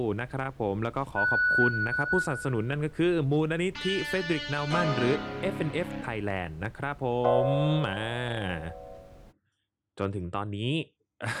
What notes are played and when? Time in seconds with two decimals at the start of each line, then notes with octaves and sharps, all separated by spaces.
1.16 F#6
3.76 D4
4.70 G#2 C#3 F3 B3 D#5
7.24 B4 C#5 D5 E5 F#5 C6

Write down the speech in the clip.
นะครับผมแล้วก็ขอขอบคุณนะครับผู้สนับสนุนนั่นก็คือ มูลนิธิเฟดริกนาวมันหรือ FNF Thailand นะครับผ มอ่าจนถึงตอนนี้